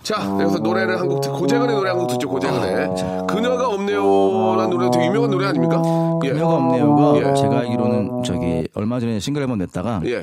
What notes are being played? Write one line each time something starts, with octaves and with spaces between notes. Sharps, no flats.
G2
A2
C#3
C#3
B2
F#2
G2
A2
B2
C#3
E3
E3
D3
C#3
B2
B2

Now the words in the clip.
자, 여기서 노래를 한 곡, 듣, 고재근의 노래 한 곡 듣죠, 고재근의. 아. 그녀가 없네요라는 노래 되게 유명한 노래 아닙니까? 예. 그녀가 없네요가 예. 제가 알기로는 저기 얼마 전에 싱글 앨범 냈다가 예.